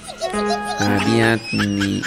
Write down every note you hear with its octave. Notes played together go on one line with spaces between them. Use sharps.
F#4
G#3 G#4
B2
C#3